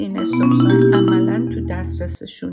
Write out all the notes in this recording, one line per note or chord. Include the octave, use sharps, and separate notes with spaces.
A#3
E4
B2 B3
C#4
B2 D#4
E4
A#3 G4
G4
A#3
E4
A#3 E4
A#3
E2
E2
E2